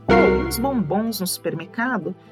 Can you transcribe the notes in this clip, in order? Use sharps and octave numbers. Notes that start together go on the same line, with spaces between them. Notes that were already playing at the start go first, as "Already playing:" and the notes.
C2 F#4 A#4 F6 C7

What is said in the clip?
ou alguns bombons no supermercado